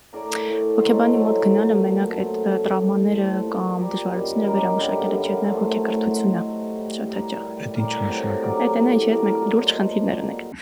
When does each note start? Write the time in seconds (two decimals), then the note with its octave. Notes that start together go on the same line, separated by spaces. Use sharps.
0.13 A2 A3 A#4 D5
0.47 A2 A3
0.79 A2 F#3 A3 C5 D#5
1.13 A2 F#3 A3
1.46 A#2 A3
1.79 A#2 A3
2.12 F#2 F#3 A3 A4 C5
2.45 F#2 F#3 A3
2.78 A2 G3
3.12 A2 G3 A4 C5
3.44 A#2 G3
3.77 A#2 G3 G4 A#4
4.12 F#2 D#3 G3
4.44 F#2 D#3 G3 G4 A#4
4.77 F#2 D3 G3 G4 A#4
5.11 F#2 D3 G3
5.43 A2 F#3 A3 A4 C5
5.77 A2 F#3 A3
6.10 C3 F#3 A3 C5 D#5
6.43 C3 F#3 A3
6.77 A2 G3
7.09 A2 G3 A#4 D5
7.43 A2 G3
7.75 A2 G3 A#4 D5
8.09 C3 F#3 A3
8.42 C3 F#3 A3 A#4 D5
8.76 A2 A3
9.08 A2 A3 A#4 D5
9.24 A#4 D5
9.41 A#2 F#3 A3 A#4 D5
9.58 C5 D#5
9.75 A#2 F#3 A3
10.08 A#2 G3 A#4 D5